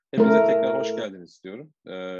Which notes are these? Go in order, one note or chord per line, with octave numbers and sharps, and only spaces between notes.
A3 A#4